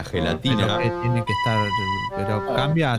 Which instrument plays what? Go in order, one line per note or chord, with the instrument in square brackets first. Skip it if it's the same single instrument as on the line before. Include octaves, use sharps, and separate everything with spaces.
[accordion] D#2
F3
B5
G3